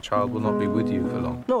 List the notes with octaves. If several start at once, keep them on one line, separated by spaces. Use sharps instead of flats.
B2
G#3
B2
B2